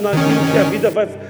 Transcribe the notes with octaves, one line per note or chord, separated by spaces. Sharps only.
D#3 C#4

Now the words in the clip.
naquilo que a vida vai,